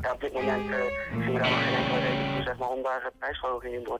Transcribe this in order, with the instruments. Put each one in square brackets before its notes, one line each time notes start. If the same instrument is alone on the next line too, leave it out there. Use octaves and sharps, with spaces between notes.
[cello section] G#2 G4 G#4
C#5
A#2 E3 A3
[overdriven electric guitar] C#3 G3